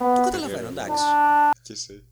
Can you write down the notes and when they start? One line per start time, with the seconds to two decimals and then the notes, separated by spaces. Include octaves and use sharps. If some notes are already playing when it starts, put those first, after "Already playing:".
Already playing: B3
0.90 D4